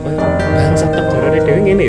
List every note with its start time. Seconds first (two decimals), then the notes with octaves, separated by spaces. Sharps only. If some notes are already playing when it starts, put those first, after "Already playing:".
Already playing: D#3
0.18 F1 D5
0.43 D#3
0.69 D#3
0.95 F1
1.08 C5
1.20 D#3 A#4
1.46 D#3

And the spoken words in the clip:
kaya bangsa tegorone dhewe ngene